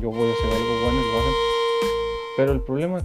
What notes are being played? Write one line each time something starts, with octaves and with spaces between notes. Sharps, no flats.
A#4 C6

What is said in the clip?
yo voy a hacer algo bueno y lo hacen. Pero el problema